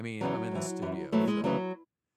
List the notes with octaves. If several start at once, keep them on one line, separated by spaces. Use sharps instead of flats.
E2 C#3 E3 F#3
G#2 E3
F#2 E3
G#2 E3 F#3 A3
G#3
D2 C#3 E3 F#3